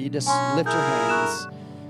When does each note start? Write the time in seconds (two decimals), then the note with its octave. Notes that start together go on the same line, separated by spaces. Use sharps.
0.26 C#4 G#5 C6
0.66 E4 G#4 A#4 G6
1.09 C#6 F#6 E7